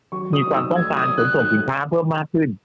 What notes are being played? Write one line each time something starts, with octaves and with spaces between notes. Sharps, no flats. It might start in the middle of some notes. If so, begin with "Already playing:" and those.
F#3 C#6
D#6
A3 D#4 E6
G#6
F#3 D#6
F#6
A3 D#4 F#6